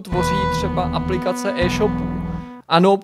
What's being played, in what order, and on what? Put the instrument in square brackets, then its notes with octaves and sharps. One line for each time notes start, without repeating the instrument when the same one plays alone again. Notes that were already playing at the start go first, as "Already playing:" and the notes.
[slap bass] E1 D#2 [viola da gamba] B4
[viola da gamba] B3
[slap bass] E1 B1